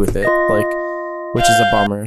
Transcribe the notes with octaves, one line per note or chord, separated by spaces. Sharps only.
F4 D#5 A#6
F5 G6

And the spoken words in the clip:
with it, like, which is a bummer.